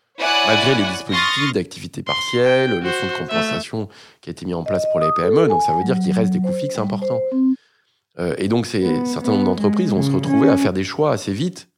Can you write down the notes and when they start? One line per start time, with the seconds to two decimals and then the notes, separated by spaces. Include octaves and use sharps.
0.18 E4 C#5 D5 F#5 G#5 F#6
1.12 C6 C#6 D#6 F6 A6 A#6
2.08 C6
2.46 G5
2.82 F#4 C5
3.30 A3 E5
4.66 D#5
4.86 D#5
5.01 D#6
5.24 A4
5.50 G#5
5.81 F#3
6.05 F#3
6.44 C5
6.76 G3
7.02 C5
7.32 C4
8.83 B3
9.22 B3
9.61 G#3
9.96 C#3
10.27 C#4